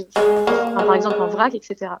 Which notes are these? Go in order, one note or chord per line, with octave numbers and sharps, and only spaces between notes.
G#3
A#3
G#3
G#3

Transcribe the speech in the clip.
par exemple en vrac, etc.